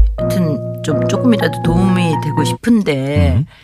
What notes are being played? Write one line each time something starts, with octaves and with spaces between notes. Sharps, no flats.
A#2 F3 B3 D#5
A#2 F3 B3 D#5
C#5
G#5
A#2 F3 B3 G#5
G#5
A#5
A#2 F3 B3 A#5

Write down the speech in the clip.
하여튼 좀 조금이라도 도움이 되고 싶은데 음.